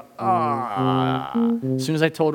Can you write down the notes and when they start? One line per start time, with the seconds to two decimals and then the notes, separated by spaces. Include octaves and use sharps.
0.21 A#2
0.78 C3
1.34 A#3
1.63 C3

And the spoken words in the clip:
go, ah. As soon as I told